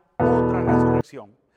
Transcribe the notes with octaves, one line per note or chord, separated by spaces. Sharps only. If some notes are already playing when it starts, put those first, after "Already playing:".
E2 B2 B3 A4
E2 B2 B3 A4